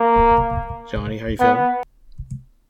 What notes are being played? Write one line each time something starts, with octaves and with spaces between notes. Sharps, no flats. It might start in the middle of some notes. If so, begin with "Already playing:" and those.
Already playing: A#3
B3